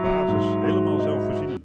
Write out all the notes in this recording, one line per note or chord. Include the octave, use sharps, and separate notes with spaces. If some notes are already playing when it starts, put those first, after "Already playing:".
Already playing: F#3 E4
G#2
G#2 F#4
G#2 D#4
E4
F#4